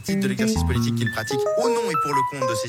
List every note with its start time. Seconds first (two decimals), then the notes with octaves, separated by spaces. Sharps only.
0.09 G3
0.39 A3
0.56 E2
0.75 A#2
1.06 A6
1.31 G#4
1.46 D#5
1.64 A#4
1.94 E6
2.13 B5
2.42 C5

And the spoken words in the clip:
titre de l'exercice politique qu'il pratique au nom et pour le compte de ses